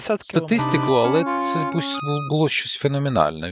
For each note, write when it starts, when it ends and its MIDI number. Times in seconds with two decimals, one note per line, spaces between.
0.59 0.88 48
0.59 0.88 62
0.59 0.88 63
0.59 1.18 74
0.59 1.18 81
0.59 1.18 83
1.05 1.99 61
1.26 1.69 65
1.94 2.27 87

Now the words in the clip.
статистику, але це було щось феноменальне.